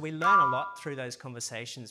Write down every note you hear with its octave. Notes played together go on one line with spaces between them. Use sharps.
B5 D6 F6